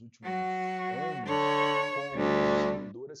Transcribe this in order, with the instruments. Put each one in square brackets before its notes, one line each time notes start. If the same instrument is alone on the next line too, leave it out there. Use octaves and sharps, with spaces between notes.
[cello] F#3 F#4
[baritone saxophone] D3 [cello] C#5
[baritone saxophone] D2 [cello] G3